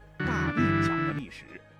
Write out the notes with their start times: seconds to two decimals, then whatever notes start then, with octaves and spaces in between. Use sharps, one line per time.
0.20 E2 D3 F#3 F#4
0.47 D4
0.57 G2 D3 E3 E4
0.98 D3